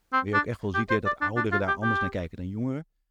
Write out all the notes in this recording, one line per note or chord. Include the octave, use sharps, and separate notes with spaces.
C4
D4
G4
C5
D5
D4
D4
F4
G4
G4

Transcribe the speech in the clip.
Waar je ook echt wel ziet hè, dat ouderen daar anders naar kijken dan jongeren.